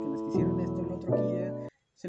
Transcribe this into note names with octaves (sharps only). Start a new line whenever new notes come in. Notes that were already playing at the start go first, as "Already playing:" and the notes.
Already playing: A2
E2 B2 F#3
B2 A3 D4 B4 D5